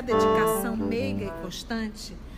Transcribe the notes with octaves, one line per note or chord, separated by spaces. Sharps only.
G2 A3
E3
G3
G2
G2
E3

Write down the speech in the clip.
dedicação meiga e constante,